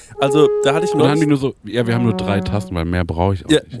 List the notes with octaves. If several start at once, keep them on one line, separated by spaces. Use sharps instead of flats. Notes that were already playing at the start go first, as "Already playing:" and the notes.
G#4
F#3